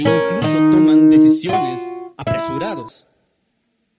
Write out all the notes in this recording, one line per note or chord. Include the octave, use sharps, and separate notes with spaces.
C#4 A#4
D#3 D#4
F4 F#4
E4